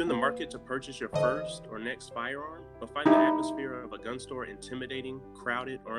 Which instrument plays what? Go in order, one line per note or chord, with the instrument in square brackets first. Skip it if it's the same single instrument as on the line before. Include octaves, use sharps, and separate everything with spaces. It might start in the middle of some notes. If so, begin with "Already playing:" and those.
[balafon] A#3 B4
[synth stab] A1 D3 D#5 [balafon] E3 C5
[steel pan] D#4 E4 G4